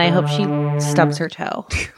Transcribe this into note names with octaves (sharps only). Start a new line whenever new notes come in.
D3